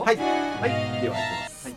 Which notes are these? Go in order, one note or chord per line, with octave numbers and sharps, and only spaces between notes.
D4 E4 F#4 D#5 F#5 G#5
G#2 B2 F#4 D#5 F5
E5 F5 A5 A#5